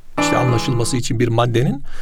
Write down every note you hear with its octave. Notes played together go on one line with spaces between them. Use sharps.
E3 D4
G#3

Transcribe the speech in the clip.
İşte anlaşılması için bir maddenin.